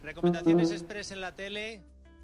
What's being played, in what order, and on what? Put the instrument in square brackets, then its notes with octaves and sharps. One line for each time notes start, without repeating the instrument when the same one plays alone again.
[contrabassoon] F3
E3
F3
E3